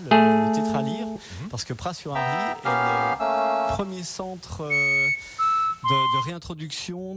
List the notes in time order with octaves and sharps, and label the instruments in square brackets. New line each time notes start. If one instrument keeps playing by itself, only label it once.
[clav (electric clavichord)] A3 G#4
[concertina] B3 E5 G5 A#5 E6
A#3 B3 C#4 G4 F5 F6
A3 A#3 C#4 E6
[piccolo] C#7
E6
C6